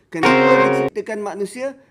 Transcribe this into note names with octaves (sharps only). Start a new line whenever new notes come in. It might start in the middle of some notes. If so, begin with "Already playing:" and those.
C#3 C4 F#4 A#4 C5